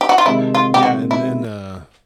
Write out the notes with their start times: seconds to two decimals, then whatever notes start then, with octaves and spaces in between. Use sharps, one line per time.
0.01 G4
0.09 F#4
0.18 F4
0.25 C3 D#3 G#3 C4 D#4 E4
0.55 F4
0.74 G4
0.83 F#4
1.11 E4